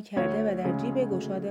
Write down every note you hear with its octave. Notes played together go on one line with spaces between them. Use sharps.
D2 C#5
C#3 G#3
D2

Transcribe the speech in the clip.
کرده و در جیب گشاد